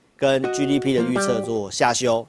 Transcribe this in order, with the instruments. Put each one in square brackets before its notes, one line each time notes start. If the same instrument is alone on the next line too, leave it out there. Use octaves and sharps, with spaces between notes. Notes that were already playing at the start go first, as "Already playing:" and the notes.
[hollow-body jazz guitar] F#4 D#5
F3 A#3
[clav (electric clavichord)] G3 [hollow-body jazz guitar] G4